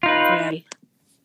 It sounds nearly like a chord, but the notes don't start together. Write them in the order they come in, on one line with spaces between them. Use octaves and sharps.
F4 D#4 B4